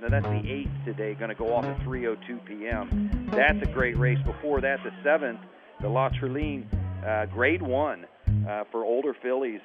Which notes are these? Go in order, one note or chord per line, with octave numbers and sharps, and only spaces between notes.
G#2
F#2
G#2
G#2
C#3
D#3
C#3
B2
C#3
C#3
F#3
B3
G#3
B3
F#3
G#3
G#3
D#3
D#3
C#3
D#3
F#3
C#3
B2
G#2
F#2
G#2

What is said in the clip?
Now, that's the eighth today, going to go off at 3.02 p.m. That's a great race. Before that, the seventh, the La Troienne, uh, grade one uh, for older fillies.